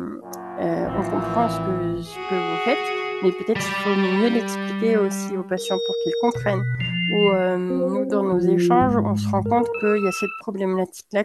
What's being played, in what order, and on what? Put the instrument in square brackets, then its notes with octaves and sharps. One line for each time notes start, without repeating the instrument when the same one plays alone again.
[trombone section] F#2 A#2
[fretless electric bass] A1 F3 [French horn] E3 [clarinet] C4
[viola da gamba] F#4 G#4
[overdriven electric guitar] G3 D5
[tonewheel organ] A#4
B2
F3
C4
F3
G#2
A#4
E6